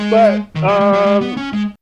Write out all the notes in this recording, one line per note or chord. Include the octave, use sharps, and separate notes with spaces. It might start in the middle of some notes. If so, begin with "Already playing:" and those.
Already playing: G#3
D#3
F#3
G#3
F#3
G#3
B3
C#4
G#3